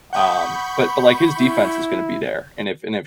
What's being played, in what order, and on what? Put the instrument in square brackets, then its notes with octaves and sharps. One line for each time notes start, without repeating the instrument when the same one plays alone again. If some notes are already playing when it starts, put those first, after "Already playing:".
[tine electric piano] F#5 D#6 [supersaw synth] B5 C#6 G6
[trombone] E4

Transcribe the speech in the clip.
Um, but but like his defense is going to be there, and if and if